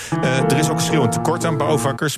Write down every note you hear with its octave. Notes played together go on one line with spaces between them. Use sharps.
E3
A#3 F4 A4
E3
A#3 F4 A4
A#2
A3 E4 A4
A#2